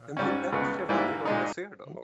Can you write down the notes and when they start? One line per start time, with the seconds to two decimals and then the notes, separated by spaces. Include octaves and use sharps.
0.17 G#2 G3 C#4
0.52 C#2 C#3 G#3 B3
0.89 G#2 E3 G3 A#3 E4
1.25 A#2 G#3 D#4